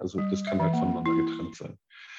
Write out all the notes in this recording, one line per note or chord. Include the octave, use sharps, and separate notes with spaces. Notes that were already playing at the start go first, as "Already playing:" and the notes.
G3
E5
E3
A#3
E4